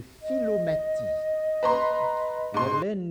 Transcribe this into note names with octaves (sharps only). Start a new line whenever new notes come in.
D#5
B4 A#5 C6
G#2 C6